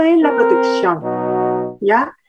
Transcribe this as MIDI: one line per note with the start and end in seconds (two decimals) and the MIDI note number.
0.22 0.84 60
0.22 0.84 70
1.02 1.71 47
1.02 1.71 54
1.02 1.71 63
1.02 1.71 66